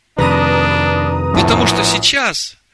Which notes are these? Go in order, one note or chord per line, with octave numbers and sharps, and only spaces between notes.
F2 C3 D#3 D4 B4 A#5 D#6
A#1 F#2 A2 A5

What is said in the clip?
Потому что сейчас,